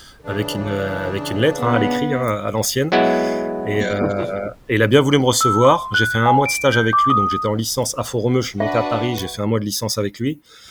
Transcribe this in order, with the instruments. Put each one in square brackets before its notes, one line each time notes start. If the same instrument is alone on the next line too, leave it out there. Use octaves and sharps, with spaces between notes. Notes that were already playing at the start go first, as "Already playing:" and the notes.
[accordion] C#3 E3 D4
[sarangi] B3
[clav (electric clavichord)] F#3 G#3 B3 E4
[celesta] E6
C6
F#6
G#5
D7
G6
D6
D#6
[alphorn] D4 [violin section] F#4 B4 F#5 [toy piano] E5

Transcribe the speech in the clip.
avec une avec une lettre hein, à l'écrit hein, à l'ancienne. Et, euh, il a bien voulu me recevoir. J'ai fait un mois de stage avec lui, donc j'étais en licence à Fort-Romeu. Je suis monté à Paris, j'ai fait un mois de licence avec lui.